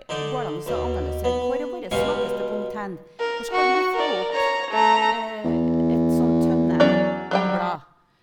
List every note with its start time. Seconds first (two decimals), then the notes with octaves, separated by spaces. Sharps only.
0.09 D3 D#4 D5
0.66 D#2 B2
1.24 B3
1.91 C#2 B2 G3 F5 G#5 C#6
3.19 A#4
3.52 F#4 C#6
3.94 A#4 D5
4.32 C#5 A#5
4.71 A3 A#5
5.45 E2
6.80 F#3 C#4 D5
7.31 F#3 G3 G5